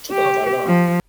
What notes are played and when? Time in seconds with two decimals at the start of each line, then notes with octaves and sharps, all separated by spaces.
0.12 G4
0.66 F3